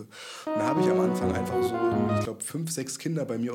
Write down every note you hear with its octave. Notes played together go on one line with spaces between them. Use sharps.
D#4
F#3
B3
F#2
B3
F#4
F4
G#2
D#5